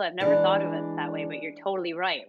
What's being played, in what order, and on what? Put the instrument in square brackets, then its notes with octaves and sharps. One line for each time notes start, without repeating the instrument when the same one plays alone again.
[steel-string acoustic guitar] E3 G#3 D4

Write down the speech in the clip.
I've never thought of it that way but you're totally right.